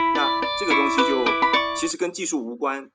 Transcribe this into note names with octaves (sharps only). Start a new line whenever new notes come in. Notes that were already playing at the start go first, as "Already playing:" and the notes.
Already playing: E4 B5
D5
D5
E4 C#6
B4 D6
E4 D6
B5
D5 C#6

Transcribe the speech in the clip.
那这个东西就。其实跟技术无关。